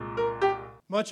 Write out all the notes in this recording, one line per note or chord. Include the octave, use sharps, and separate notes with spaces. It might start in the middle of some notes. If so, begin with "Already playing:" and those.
Already playing: C2 A#2 G#3
A#4
G4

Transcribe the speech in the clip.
Much